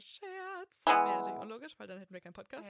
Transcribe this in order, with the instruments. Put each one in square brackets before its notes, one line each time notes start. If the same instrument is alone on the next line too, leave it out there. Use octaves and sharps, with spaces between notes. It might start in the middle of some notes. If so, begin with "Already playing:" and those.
[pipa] E3 G#3 B3